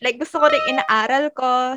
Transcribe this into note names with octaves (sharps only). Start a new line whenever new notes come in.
E6
D#5
G5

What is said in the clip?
Like, gusto ko rin inaaral ko.